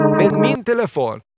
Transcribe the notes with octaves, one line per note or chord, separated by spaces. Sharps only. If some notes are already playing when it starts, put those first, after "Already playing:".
Already playing: D3 G#3 D#4
D3 G#3 D#4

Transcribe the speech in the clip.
Men min telefon